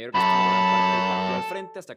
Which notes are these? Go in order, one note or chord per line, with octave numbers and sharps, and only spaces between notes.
F#2 A4 A5 B5